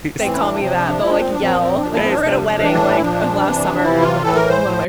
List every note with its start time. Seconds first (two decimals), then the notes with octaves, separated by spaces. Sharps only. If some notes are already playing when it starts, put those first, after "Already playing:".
0.20 A2 E3 C4
0.33 E4
0.39 D4
0.60 C3 F3 C4
0.73 D4
0.87 D4
1.00 A#2 F3 E4
1.11 D4
1.20 C4
1.31 D4
1.40 A#2 F3 C4
1.60 C4
1.81 A#2 F3 D4
1.95 E4
2.09 D4
2.21 C3 F3
2.61 A2 E3 D4
2.97 E4
3.01 A#2 F3 D4
3.42 C3 E3
3.81 C3 E3 E4
4.02 F4
4.22 A2 E3 A4
4.35 A#4
4.49 C5
4.63 A2 F3